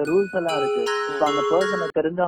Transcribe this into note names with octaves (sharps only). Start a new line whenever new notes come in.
F#6 D#7
G#4 G5 E6 D#7 F#7
A#5 C6 E6 F#6 G#6 A#6
G#4 A4 C#6 E6 C7
C#6 F6 F#6 G#6 A#6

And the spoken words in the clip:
ரூல்ஸ் எல்லாம் இருக்கு. இப்ப அந்த பர்சனை தெரிஞ்சா